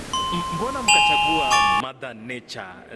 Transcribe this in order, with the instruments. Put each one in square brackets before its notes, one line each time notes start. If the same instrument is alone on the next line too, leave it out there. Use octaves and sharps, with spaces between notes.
[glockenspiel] C6
G#5 E7 F7 G7
G#5 C#6 D6 A6 D7 F7